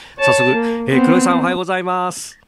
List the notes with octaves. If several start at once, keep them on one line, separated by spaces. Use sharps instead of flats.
C#5 A5
A#3
B3 C4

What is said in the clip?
早速、えー、黒井さんおはようございます。